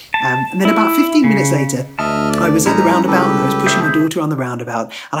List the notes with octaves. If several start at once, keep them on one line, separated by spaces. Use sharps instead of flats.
A5
E4
C#3
D2 D#5 E5 A5 F6
D5
A1 G3 C#4 D#4 E4 A#5
C#2 G4 A4 B4
G#4 C5 E5